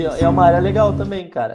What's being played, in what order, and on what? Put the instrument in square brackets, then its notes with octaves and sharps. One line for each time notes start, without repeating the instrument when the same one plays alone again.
[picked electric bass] F2 G#2 C#3 C#4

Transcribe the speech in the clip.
E é uma área legal também, cara.